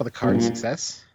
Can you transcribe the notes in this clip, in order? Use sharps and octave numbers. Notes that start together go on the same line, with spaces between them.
B2
G2
A#2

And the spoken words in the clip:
of the card success.